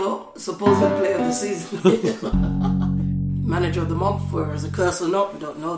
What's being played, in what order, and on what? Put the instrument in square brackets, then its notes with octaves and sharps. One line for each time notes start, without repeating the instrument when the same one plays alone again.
[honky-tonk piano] G2
D4
B3
[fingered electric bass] F#1 F#2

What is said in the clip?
your supposed player of the season, manager of the month, whether it's a curse or not, we don't know.